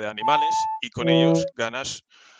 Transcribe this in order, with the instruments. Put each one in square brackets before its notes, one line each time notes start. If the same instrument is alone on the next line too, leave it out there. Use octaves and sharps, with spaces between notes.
[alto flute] A5
[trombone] E3 [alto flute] C#5